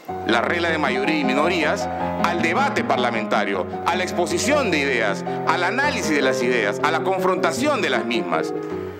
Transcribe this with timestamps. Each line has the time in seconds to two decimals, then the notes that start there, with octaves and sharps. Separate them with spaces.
0.08 F#2 F#5
0.28 G#3
0.48 F#2
0.66 F3
0.85 G#3
0.95 F#5
1.04 F3 G#5
1.23 G#3 F#5
1.37 D#5
1.42 F2 F5
1.62 F2 D#5
1.81 F2 F#5
2.00 F2 G#5
2.19 G#3 F#5
2.38 A#2
2.58 G#3
2.77 A#2
2.91 F#5
2.96 G#3 G#5
3.15 G#3
3.34 G#3
3.54 F#2
3.73 F#2 F#5
3.92 G#3
4.11 G#3
4.30 F#2
4.43 D#5
4.50 F3 F5
4.68 F3
4.88 C3
5.07 F3
5.26 C3 F#5
5.46 C3
5.64 C3
5.83 F2
6.03 G#3 A#4
6.22 C3 C5
6.41 F3
6.60 C3
6.79 C3
6.99 F#3
7.18 F#3 C#5
7.37 C3
7.56 A#2
7.75 G#3
7.94 G#3 F4
8.14 F3 F4
8.33 D#3 A#4
8.40 G#4
8.48 F#4
8.52 D#3 G#4
8.71 F#2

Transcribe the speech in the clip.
la regla de mayoría y minorías, al debate parlamentario, a la exposición de ideas, al análisis de las ideas, a la confrontación de las mismas.